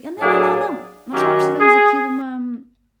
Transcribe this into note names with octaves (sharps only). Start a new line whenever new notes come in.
A2 F#3 A#3 D4 G#4
F#2 D#3 F#3 A#3 C#4 G4
G#4